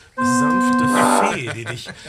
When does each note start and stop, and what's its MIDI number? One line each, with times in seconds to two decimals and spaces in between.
0.18 1.15 59
0.18 1.04 72
0.91 1.27 37
0.91 1.27 43